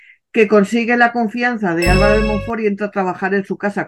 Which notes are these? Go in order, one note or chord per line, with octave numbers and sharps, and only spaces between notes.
G1 C#5 E7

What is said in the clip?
que consigue la confianza de Álvaro de Monfort y entra a trabajar en su casa